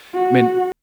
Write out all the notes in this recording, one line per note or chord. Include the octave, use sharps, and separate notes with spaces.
F#4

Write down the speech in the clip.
men